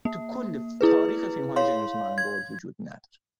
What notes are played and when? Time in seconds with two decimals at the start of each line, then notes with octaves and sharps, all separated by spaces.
0.05 A#3
0.81 E4 G#4 B4
1.56 C#5 F5 C6
2.18 G#6